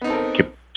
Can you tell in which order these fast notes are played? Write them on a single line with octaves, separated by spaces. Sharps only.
B3 D#4 C4 A4 A#4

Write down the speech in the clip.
que